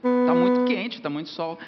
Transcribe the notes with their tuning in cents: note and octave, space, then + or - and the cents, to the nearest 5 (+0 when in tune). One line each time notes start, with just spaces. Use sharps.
B3 +10